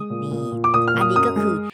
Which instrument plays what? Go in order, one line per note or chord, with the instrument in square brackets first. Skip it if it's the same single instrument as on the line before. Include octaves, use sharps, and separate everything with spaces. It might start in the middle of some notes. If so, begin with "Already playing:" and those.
Already playing: [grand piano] G#3 D#6
A#2
A#2
A#2
D6
A#2 D#6
F6
A#2
D#6
F#2 D#6
G#3